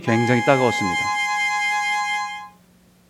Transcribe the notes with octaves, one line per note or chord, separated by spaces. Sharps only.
G#5 C6